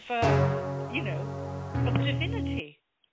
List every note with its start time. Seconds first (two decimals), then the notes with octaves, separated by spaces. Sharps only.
0.22 F#2 C#3
1.74 E2 B2 C#4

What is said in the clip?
uh, you know, of divinity,